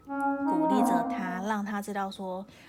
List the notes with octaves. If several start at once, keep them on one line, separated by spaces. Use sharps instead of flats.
C#4
D#4
C4
A#3